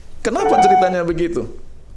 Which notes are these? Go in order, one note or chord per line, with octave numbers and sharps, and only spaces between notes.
A4
F#5
G5
F#5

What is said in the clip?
Kenapa ceritanya begitu?